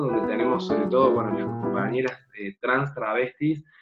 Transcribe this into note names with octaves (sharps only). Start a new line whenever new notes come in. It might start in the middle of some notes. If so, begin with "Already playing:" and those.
E4 G4 B4
B3
E4 G4 B4
F#3
A3 D4 F4 G#4
F#3
A3 D4 F4 G#4
A#2
G3 B3 E4
A#2
G3 B3 E4
C3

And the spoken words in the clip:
Donde tenemos sobre todo, bueno, las compañeras trans travestis